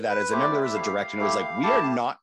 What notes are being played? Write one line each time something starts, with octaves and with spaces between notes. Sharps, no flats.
B4
A3 E4 G4 C5
D5
E5
E5
A3 E4 G4 F5
A3 E4 G4
A3 E4 G4 A5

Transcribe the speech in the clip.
that is, I remember there was a direct, and it was like, we are not